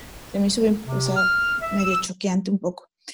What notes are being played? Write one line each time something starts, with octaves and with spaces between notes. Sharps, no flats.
C3
F6
E5
E6